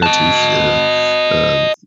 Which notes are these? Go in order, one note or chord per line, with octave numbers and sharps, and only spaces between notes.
D#5 A5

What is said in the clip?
natürlich äh, äh,